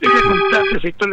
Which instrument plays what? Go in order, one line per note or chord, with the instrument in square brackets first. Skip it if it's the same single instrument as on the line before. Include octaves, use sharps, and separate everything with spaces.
[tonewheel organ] G4 G#5 [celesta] D#6